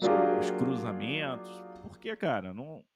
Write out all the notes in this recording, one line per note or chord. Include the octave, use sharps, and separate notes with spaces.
F#3 A#3 D4 F4 G4 G#4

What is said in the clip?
os cruzamentos. Porque, cara, não